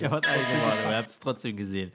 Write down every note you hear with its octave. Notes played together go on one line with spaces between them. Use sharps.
A#3 E4 D#5 G#6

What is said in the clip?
Ja, was alle geworden, aber ihr habt es trotzdem gesehen.